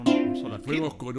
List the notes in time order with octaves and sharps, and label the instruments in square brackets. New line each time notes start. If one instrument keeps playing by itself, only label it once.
[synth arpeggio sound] C4 D4 E4 F4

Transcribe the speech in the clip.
un, solo arquero. Fuimos con